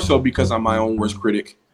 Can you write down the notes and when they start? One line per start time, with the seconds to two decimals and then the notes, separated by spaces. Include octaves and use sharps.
0.03 F#2
0.07 F2
0.38 F#2
0.68 G2
0.98 G2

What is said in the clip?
so because I'm my own worst critic,